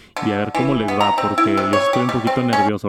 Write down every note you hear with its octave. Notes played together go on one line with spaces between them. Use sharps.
D3
E3
B3
A#5
C4
E4
C3
C#5
G4
G3
C4
C#4